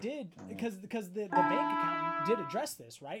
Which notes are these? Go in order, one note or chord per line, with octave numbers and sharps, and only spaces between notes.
D4 E4 A5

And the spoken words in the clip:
did because because the the bank accountant did address this, right?